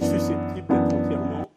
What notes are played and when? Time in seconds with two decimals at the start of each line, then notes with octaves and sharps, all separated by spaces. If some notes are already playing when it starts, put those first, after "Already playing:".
Already playing: F#2 E3 B3 D4
0.69 F#2 E3 B3 D4